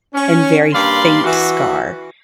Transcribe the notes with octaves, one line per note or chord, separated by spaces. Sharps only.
C#4
G2 A#3 D5 F5 B5 C6
E3 F#4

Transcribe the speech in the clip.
and very faint scar.